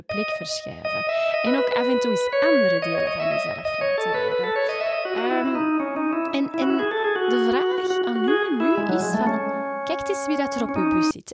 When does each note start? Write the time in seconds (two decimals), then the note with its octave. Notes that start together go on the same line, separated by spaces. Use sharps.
0.09 D#5
0.85 D#5
1.09 E5
1.34 D#5
1.47 B4
1.58 B4
1.71 B4
2.33 C#5
2.82 D#5
2.95 C#5
3.07 D#5
3.20 E5
3.32 D#5
3.65 D#5
3.81 C#5
3.98 A4
4.14 B4
4.32 B4
4.44 A4
4.56 C#5
4.69 D#5
4.81 E5
4.93 D#5
5.05 F#4
5.18 F#4
5.30 E4
5.48 E4
5.55 D#4
5.80 C#4
5.96 D#4
6.13 E4
6.54 E4
6.62 F#4
6.70 E4
6.79 G#4
6.91 A4
7.04 G#4
7.16 F#4
7.78 F#4
7.90 F#4
8.16 F#4
8.28 G#4
8.60 E4
8.78 G#3
8.89 F#3
9.02 G#3
9.14 A3
9.27 C#4
10.69 C#4
10.76 D#4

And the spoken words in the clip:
plek verschuiven? En ook af en toe eens andere delen van jezelf laten rijden. Um, en, en de vraag aan u nu is van Kijk eens wie dat er op uw bus zit.